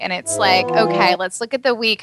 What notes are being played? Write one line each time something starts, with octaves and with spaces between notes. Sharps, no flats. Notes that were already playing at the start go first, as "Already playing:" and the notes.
G#2 E4
B3
E3 F4
G3